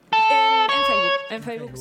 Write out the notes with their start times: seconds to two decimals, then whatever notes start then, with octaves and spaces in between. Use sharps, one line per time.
0.13 A4
0.69 C#5